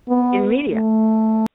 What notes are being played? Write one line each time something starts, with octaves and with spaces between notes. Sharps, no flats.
B3
A3